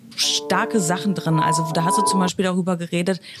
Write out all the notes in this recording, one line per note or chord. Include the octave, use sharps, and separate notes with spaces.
D3
F4
F3 E4 A#4
C#3 E3 B3
C#3 C#4 G4 A4